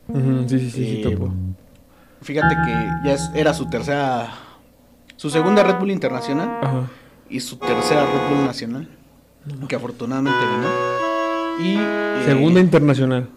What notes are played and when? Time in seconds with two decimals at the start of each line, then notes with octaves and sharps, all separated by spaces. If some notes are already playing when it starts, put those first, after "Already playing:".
0.09 A#3
1.07 F#2
2.40 D2 E3 G#5 F6 G6 A6
5.33 B3
6.03 A#3
7.62 D#2 F3 B3 G#4 C#6 D#6
10.26 B2 B4
10.62 C#5
11.00 E4
11.75 G#3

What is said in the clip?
Sí, sí, sí, sí, Eh, topo. Fíjate que ya es- era su tercera, su segunda Red Bull internacional Ajá. y su tercera Red Bull nacional, que afortunadamente ganó. Y eh, Segunda internacional.